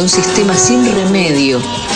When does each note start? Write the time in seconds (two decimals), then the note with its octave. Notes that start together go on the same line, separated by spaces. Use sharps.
0.13 F2 F#4
0.31 F3
0.51 G#2 F#4
0.71 G#2
0.90 G3
1.10 E3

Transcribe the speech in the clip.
un sistema sin remedio